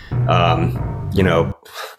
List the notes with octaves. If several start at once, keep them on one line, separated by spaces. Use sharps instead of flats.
D#1 B1 B2 D#3
D1 G1
E2 G2 C#3 F3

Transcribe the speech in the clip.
um, you know,